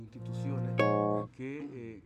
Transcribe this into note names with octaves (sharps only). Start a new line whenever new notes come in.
A#2 F3
G#2 C#5